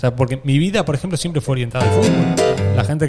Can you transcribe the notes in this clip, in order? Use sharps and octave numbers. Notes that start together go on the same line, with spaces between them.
G2 G3 A4 A5
D#2 C3 E3 F3 G#3 B3
G4 A4 B4 D#5 F5
G2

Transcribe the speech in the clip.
sea, porque mi vida, por ejemplo, siempre fue orientada al fútbol. La, gente